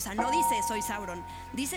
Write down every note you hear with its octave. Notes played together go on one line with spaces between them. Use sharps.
F#5 A#5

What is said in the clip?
sea, no dice, soy Sauron. Dice